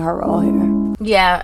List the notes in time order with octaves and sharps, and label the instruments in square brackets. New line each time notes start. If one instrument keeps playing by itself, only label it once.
[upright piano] G#3 C#4 E4